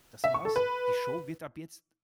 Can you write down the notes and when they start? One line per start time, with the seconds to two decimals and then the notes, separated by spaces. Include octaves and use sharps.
0.24 E5
0.34 C#6
0.45 A4
0.56 B4